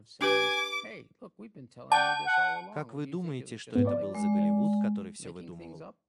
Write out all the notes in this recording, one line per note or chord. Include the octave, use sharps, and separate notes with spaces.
D4 G4 B4 G#5 D6
D5 F#5 G5 A5
F#5
G#2 B3
D5
G#3